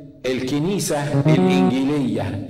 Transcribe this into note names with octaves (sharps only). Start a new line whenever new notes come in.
C#3
D#3
F#3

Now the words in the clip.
الكنيسة الإنجيلية